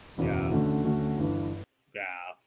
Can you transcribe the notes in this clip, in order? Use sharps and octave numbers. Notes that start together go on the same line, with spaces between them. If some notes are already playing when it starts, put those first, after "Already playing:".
F#1 E2 B2 F#3
D2 D3 A3 C#4 F#4
D2 D3 A3 C#4 F#4
G1 G2 E3